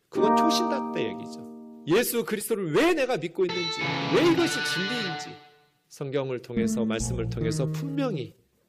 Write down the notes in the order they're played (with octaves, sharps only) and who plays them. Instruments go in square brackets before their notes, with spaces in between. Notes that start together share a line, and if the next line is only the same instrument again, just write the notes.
[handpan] A#3 D#4 G4
[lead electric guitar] A4
C#3 E3
A4 F#5
[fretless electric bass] A3
A#1
D#3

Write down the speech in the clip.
그건 초신다 때 얘기죠. 예수 그리스도를 왜 내가 믿고 있는지, 왜 이것이 진리인지 성경을 통해서 말씀을 통해서 분명히